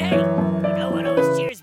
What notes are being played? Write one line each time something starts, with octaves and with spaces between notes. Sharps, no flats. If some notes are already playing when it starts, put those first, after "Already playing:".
Already playing: F#2
E3 C#5
F#2
E4 D5
E3
C#5
C#3 B4